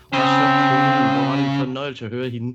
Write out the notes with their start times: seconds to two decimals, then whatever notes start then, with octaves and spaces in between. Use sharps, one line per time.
0.13 C#3 C4